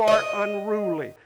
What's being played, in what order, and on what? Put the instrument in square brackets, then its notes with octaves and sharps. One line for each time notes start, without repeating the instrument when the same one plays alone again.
[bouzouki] D#5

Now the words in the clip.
are unruly.